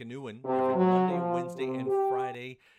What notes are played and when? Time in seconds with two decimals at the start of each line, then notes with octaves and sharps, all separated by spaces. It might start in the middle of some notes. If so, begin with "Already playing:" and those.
0.45 C3
0.75 F#3
1.09 F3
1.56 C3
1.87 G4